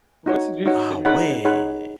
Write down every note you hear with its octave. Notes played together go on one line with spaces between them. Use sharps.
D#4 F#4 C#5
D#4 F#4 C#5
D#4 G#4 C#5 F#5 B5
D#4 G#4 C#5 F#5 B5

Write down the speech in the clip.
Ouais, c'est lui. Ah lui, ouais.